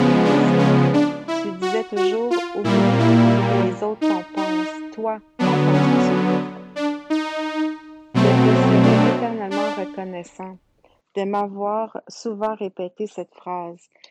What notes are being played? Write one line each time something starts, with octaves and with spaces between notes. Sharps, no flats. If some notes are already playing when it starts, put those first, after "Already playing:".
Already playing: C#3 F3 G#3 B3
D4
C#4
D4
E4
F#4
F#4
F4
A#2 G3 A#3 E4
E4
D#4
D#4
D3 F#3 B3 D4
C#4
D4
D#4
B2 F#3 A3 C4
D4
D4